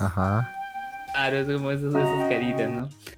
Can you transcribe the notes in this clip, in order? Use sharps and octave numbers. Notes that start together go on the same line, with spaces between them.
G5
C#3 F#4 D#5 A#5
G5